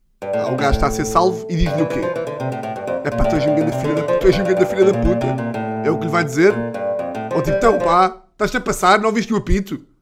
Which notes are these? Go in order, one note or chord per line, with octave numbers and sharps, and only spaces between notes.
G2
A2
C3
A2
G2
E3
E3
F3
E3
D3
C3
A2
A2
G2
F2
A#2
A2
G2
A2
A#2
C3
D3
D3
F3
E3
G2
G2
G2
G2
A2
A#2
A#2
C3
A#2
A2
A#2
G2
F2
A2
F3
G3
G3
F3